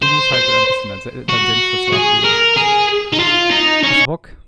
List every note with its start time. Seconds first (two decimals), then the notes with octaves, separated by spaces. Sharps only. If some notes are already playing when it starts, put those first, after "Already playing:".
0.03 C5
0.33 C5
1.29 F#4
1.92 G#4
2.24 A#4
2.56 G#4
3.12 D#4
3.19 F4
3.51 D#4
3.84 C#4